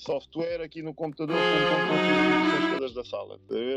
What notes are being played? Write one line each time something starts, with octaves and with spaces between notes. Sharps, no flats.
F3 G#4
F#3 D#4
E4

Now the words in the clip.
Software aqui no computador, pum, pum, pum, fiz as medições todas da sala, a ver?